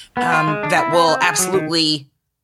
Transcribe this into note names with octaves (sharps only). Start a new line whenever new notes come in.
B3
F4
G#3
D4
E4
C4
C4
G#4
F#3
D#3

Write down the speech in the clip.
um, that will absolutely